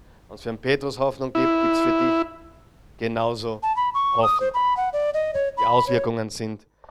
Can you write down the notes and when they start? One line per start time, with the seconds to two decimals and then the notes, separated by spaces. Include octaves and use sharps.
1.35 E4
3.63 A5
3.76 B5
3.94 C#6
4.23 D#6
4.40 C5
4.54 B5
4.77 F#5
4.93 D5
5.14 D#5
5.34 C#5
5.57 B5
5.87 C#5